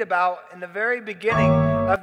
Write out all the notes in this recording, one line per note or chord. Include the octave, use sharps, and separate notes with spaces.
G1 D#3 A#3 C#5 E5 C#6 D6